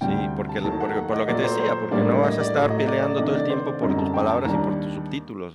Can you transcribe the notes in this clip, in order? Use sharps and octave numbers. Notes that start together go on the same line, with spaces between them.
D2 C3 G3 G5
A5
D#2 D#3 F#3 A3 A5
F#5
F#5
D#5
A#2 F#3 A3 D5
C5
C5
A2 G3 A#3 D4 D5
D#5
D5
A2 F#3 A3
D#5
D5
D5
C3 D#3 A3 D4 D#5
D5
C5
D5
F#2 D3 G3 C4 D#5
A5
G5
A5
D#2 D#3 G3 D4 A#5